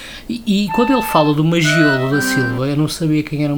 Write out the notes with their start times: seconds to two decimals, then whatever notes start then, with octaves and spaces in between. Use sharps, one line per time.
0.69 A5
1.65 D#5 E5 F#6
2.12 G3 C4 G6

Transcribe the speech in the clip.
E, e quando ele fala do Magiolo da Silva, eu não sabia quem era o